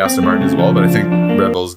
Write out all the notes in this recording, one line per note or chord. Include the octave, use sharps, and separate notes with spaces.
C4
A3
C#3
F3
D4
F3
D4
A#3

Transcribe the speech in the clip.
Aston Martin as well, but I think Red Bull's